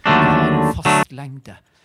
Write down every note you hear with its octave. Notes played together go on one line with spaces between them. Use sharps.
D#2 D3 F#3 A3 D4
D3 F#3 A3 D4